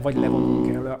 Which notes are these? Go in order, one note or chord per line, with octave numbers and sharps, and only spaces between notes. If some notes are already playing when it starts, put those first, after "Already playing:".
B1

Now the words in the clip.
vagy levonulunk erről,